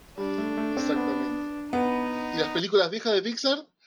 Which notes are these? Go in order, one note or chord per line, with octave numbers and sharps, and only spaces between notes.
G3 D4
A3
A3
C4
B3
B3 D#4